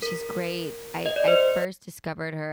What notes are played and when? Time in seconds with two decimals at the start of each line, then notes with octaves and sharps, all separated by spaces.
0.02 A#4
1.06 D#5
1.16 D5
1.28 C5